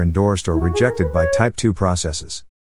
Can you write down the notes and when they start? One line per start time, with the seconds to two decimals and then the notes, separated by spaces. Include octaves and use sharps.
0.53 E4
0.59 F#4
0.72 G#4
0.86 A#4
1.01 B4
1.13 C#5